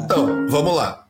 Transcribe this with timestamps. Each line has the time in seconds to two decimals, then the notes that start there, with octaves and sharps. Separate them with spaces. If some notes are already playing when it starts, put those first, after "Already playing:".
Already playing: D#3
0.16 C#4
0.28 A#4
0.38 C#4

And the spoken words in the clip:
Então, vamos lá.